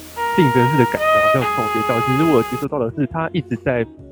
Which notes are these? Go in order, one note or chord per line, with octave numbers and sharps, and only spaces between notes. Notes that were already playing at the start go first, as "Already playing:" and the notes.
A#4
D#5
G#4